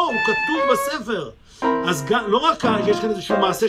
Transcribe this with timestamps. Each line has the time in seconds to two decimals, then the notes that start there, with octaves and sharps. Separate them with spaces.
0.10 A5
0.57 C#5
1.62 C4 E4 A#4 A#5 B5
2.63 B1 B2 A3 D#4
2.90 F4
3.29 E4 G4 C5 C#5 D#5 F5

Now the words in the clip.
הוא כתוב בספר. אז גם, לא רק שיש כאן איזשהו מעשה